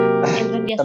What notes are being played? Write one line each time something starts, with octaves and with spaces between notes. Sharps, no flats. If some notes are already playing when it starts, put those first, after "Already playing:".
Already playing: C3 F#3 A#3 G4 A#4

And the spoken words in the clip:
Handphone biasa.